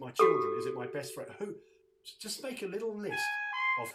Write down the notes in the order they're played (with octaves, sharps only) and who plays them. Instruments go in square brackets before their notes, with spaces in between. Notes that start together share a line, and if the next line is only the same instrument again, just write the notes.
[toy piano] F#4 G4 A4
[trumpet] G#5
C6